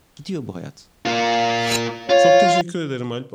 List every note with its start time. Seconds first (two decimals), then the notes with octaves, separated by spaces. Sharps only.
1.05 A#3 F4
2.10 F4 C#5